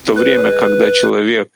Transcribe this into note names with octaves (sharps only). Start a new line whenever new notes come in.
B4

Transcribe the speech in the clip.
то время, когда человек